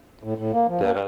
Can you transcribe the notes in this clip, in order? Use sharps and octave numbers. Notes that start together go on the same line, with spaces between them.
A2
A2
A#3
F3
A#3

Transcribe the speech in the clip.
Dere